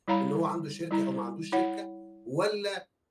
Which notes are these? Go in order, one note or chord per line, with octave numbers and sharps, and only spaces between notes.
G3 E4 C#5 F5 A#5 B5
G3 E4 A#5
E4 C#5 F#5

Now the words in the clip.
من هو عنده شركة أو ما عندوش شركة؟ ولا